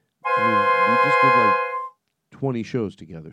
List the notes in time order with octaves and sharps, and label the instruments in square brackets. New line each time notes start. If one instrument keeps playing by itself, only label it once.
[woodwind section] B4 C5 F5 G#5 C6